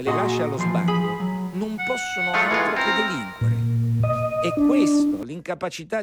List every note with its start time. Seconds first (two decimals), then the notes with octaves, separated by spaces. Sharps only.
0.07 A#2 F#4 G#4 D#5 F#5 C6
0.58 E3 F3 C6
0.88 G#4 B5
1.20 F#3
1.79 F#5
2.34 G#3 A3 F4
2.51 E3 G#3 F4
2.76 C4 A#4
3.41 A#2
4.03 D#5
4.57 D4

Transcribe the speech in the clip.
e le lasci allo sbando, non possono altro che delinquere. E questo, l'incapacità